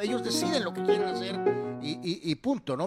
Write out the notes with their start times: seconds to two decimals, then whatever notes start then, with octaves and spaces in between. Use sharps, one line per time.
0.07 A#2 F#4
0.25 A#2
0.34 D#4
0.42 F#3 F4
0.60 F#3
0.76 F#3 F#4
0.88 G#4
0.94 F#3
1.00 F#4
1.11 A#2
1.29 F#3
1.35 F#4
1.46 B2 G#4
1.63 B2
1.81 B2